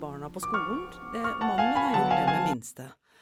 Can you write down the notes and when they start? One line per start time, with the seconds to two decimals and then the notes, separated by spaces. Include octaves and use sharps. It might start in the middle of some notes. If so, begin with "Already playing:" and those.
Already playing: F3 D4
0.43 D6
0.54 C#6 F6
1.24 C#6 F6
1.41 F#5 A5
1.58 F5 G#5
1.75 G#5 B5
1.93 D3 F#3 B3 F#5 A5
2.11 F5 G#5
2.28 F5 G#5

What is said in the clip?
barna på skolen. Mannen min har gjort det med minste.